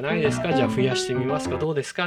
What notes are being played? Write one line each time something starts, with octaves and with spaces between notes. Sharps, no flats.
A3
B1
E5
C4
A2
G3
F#4
C3
C4
F2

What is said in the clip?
ないですか？じゃあ増やしてみますか？どうですか？